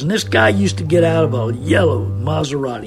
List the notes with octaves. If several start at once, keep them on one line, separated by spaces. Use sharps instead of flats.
G2
A2
G2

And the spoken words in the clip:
And this guy used to get out of a yellow Maserati.